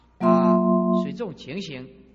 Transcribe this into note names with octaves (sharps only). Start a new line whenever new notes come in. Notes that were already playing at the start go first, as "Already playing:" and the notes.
F#3 A#3 F4 E5 C6